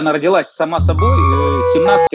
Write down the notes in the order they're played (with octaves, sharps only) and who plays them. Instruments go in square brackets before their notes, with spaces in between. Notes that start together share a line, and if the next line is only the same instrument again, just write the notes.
[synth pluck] F2
C#6
D6
B4
G#5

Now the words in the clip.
она родилась сама собой, 17